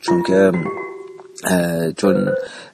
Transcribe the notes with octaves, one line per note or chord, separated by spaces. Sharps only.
F4
F#4
G4
F#4
C5
B4
C5